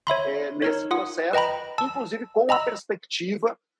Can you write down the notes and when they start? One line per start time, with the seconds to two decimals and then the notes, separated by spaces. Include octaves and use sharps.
0.07 C#5 E5 B5 C6
0.62 D#4 A#4 C#5
0.91 F4 F#5 D#6
1.33 B4 D#5 G5 A#5 B5
1.78 A5 E6
2.49 D#5 A#5 B5 E6